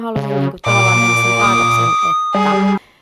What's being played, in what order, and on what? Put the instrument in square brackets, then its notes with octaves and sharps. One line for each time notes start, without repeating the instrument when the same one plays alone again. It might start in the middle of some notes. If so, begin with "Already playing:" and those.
[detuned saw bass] C#3
[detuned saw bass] A#2 [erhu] D6
[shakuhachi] D#6
[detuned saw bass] G3 [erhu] G#4